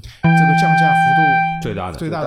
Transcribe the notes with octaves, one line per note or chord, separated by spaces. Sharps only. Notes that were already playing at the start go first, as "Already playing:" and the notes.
E3 G5